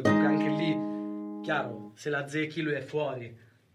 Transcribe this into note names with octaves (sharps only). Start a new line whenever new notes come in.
G#3 D#4 D#5